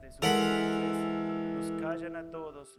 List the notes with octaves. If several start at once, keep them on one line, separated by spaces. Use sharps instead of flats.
E3 G#3 A4 A#4 F#5 B5